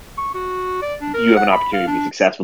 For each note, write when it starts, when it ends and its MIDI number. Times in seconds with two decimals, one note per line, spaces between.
0.18 0.30 85
0.34 0.79 66
0.82 0.94 74
1.01 1.12 62
1.14 1.33 70
1.36 1.46 78
1.51 1.71 83
1.73 1.85 77
1.87 2.09 62